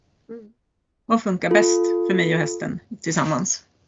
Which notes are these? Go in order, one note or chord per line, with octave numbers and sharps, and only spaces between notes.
F4 A4